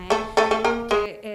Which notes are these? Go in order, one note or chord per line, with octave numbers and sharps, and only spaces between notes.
A3 A4
A3 A4
A3 A4
A#3 A#4
G#3